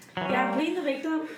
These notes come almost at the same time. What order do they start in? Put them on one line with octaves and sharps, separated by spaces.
F#3 E3 C#4 G3 A#3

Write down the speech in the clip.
Yeah, playing the victim.